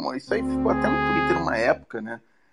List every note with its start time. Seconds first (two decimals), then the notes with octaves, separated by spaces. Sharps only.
0.29 D2 C4
0.71 G#4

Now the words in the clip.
isso aí ficou até no Twitter uma época, né?